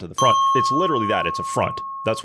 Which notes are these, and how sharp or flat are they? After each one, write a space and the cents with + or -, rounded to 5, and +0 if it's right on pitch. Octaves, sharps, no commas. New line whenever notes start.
C#6 -35